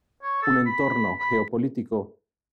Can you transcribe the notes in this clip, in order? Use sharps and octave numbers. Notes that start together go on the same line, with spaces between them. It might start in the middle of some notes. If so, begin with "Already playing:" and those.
C#5
A4
B5
B5